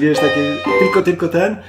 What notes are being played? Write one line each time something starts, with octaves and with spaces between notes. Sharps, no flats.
C5 D#5 G5
D4 G4 B4 C6